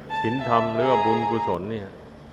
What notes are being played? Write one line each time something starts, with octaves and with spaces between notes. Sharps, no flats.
A5
E5
G#4 A#5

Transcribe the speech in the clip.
ศีลธรรมหรือว่าบุญกุศลเนี่ย